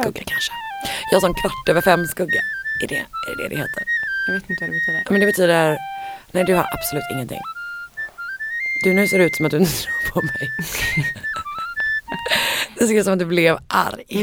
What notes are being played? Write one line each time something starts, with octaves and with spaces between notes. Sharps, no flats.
A#6
A6
A#5
A5
G5
A5
A#5
C6
A#5
C6
G6
A#6
A6
G6
A6
A#6
E6
F6
G6
A6
A#6
A#6
A6
G6
A#6
A#6
A#6
A#6
G6
A5
A5
G5
F5
E5
G5
F5
E5
F5
G5
E6
F6
A6
F6
G6
A6
A#6
C7
A#6
A6
A#6
C7
A#6
A6
E6
D6
E6
F6
A6
A#5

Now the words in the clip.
skugga kanske. Jag har sån kvart över fem skugga. Är det är det, det det heter? Jag vet inte vad det betyder. Men det betyder, nej du har absolut ingenting. Du nu ser det ut som att du inte tror på mig. Det ser ut som att du blev arg.